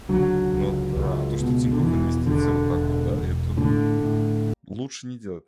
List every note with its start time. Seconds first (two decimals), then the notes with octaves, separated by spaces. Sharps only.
0.09 C#2 D3 F#3
0.52 C#2
0.96 C#2
1.40 B2
1.72 D3
1.83 E1 E3
2.26 E1 D3
2.70 E1
3.14 E1
3.57 A2 D3
4.00 A2